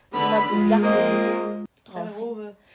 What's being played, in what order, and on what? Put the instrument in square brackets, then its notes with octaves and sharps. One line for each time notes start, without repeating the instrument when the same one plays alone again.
[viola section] D3 B3 B5
G#3 F4
[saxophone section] A#3 C4 D#5